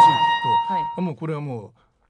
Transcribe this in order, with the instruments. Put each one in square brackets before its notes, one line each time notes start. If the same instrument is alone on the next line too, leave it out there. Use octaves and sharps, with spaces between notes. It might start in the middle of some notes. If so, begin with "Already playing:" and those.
Already playing: [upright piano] A#5